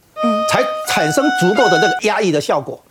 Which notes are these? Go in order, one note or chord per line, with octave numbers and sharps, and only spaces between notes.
D#5
F#5
F#5
F#5